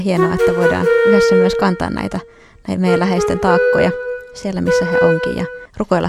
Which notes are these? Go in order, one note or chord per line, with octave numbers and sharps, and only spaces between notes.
F#4
A#4
B4
A#4
A#4
G#4
B4
B4
B4